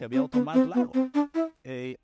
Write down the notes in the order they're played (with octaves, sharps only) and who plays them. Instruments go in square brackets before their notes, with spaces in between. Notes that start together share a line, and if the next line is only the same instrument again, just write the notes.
[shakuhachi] C4
B3
C4
B3
C4
D4
E4